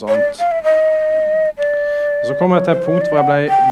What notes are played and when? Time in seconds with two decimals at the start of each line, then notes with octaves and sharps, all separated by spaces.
0.08 C#5
0.15 D5
0.39 F5
0.52 E5
0.64 D#5
1.58 D5
2.54 C#5
2.70 C5
2.86 C#5
3.01 D5
3.18 F#5
3.49 G5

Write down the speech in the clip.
sånt. Og Så kom jeg til et punkt hvor jeg ble